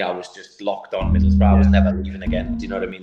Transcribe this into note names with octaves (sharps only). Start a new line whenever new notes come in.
D#2 G3
A#3